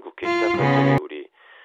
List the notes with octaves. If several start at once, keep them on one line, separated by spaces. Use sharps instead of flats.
F4
C#3 B3